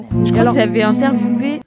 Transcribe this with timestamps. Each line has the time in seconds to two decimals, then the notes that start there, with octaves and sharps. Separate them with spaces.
0.11 A#2 F3 G#3
0.46 F3 G#3
0.81 G#3 B3